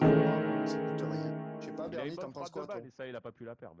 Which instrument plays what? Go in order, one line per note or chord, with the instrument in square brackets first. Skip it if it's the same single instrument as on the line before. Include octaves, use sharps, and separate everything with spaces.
[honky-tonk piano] D#3 E3 G#3 A3 C#4